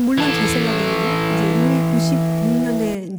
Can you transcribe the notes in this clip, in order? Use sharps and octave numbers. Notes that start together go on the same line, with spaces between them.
E3 A4